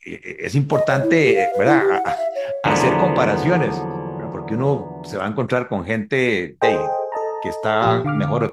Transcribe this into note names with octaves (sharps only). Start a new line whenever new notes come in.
D#5
C#5
E4
G4
F5
B4
E4
G4
F#5
F5
E5
C#5
E2 D3 F3 F#3 A#3 B3
G#4 A4 C5 D#5 G5
A4 D#5 A5 A#5
A#2 F3 G4
D3 F5 D6 F6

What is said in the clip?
es importante, ¿verdad?, hacer comparaciones, porque uno se va a encontrar con gente de, que está mejor o